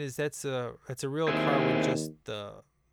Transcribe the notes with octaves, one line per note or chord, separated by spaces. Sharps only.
D#2 C4 E4 G#4